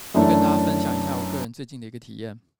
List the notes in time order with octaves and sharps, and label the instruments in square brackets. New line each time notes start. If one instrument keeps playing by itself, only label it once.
[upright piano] F#2 E3 A3 D4